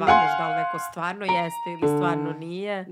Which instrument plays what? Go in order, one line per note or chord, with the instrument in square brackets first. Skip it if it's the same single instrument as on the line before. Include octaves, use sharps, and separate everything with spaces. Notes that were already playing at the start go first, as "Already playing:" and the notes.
[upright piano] F5 F#5 G#5 C6
A#5 D7
D3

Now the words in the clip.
vagaš da li neko stvarno jeste ili stvarno nije.